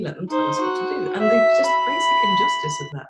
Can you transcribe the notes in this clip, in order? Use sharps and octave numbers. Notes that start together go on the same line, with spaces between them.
D#4 C5
F#4
E5
B5